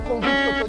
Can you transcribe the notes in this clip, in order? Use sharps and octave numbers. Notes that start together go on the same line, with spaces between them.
C#4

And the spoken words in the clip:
convite que eu estou